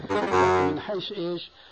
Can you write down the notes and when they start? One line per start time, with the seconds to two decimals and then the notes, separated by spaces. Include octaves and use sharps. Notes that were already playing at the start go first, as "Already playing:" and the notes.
0.09 G2
0.15 G#3
0.20 F2
0.26 G3
0.31 F#2